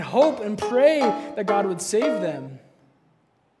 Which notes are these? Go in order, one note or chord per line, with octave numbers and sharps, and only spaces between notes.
C5 F#5
G#4
D4 E4 G#5
F4 A4
D#4 A#4